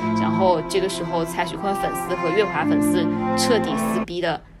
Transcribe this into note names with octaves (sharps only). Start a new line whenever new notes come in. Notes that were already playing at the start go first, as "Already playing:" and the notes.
Already playing: A2 F3 E4
C3 F3 E4
C3 F3 G4
F4
A2 F3 D4
C4
C3 E3 G3 A3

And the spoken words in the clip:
然后这个时候蔡徐坤粉丝和月华粉丝彻底撕逼的